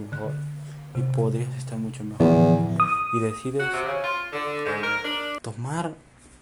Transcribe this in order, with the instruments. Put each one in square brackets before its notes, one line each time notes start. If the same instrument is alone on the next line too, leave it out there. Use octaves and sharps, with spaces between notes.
[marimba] D3 F#6
C3
[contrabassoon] E2 [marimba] A2 D3 F3
[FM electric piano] D#6
[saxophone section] F#4
C3
C#3
F4
D3
G#2
A#4
D4